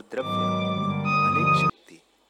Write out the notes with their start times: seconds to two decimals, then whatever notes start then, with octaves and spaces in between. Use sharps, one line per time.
0.20 G#2 D#3 F#3 B3 D6
0.76 G2 D3 G3 A#3
1.05 D#6
1.32 D#2 D3 F3 A#3 D#6